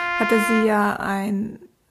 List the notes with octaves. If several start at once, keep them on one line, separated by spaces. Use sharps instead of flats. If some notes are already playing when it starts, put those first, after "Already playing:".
Already playing: F4